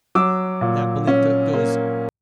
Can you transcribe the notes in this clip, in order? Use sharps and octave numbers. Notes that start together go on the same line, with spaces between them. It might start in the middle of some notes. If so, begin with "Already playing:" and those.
F#3 D6 E6
A#2
C#4
A#3